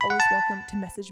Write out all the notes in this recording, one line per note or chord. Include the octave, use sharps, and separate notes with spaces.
B5
F#5
A5